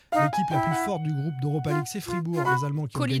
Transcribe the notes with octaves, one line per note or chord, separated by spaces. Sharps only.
D#4 F5
G#5
E4 G5
F#5
F4
F4
F4
F#4 B5